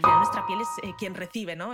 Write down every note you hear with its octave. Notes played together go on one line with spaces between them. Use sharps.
A#5 B5 D#6